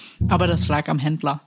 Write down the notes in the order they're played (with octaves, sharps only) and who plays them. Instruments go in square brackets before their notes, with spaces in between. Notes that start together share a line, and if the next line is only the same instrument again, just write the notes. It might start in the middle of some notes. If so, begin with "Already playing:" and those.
[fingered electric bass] F2 A#2 F3 F#3